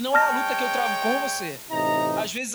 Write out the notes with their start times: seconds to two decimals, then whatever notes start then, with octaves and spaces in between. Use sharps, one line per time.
0.14 G#3 C#5 G5 A5 F6 A#6
1.71 A1 C3 D#4 A#5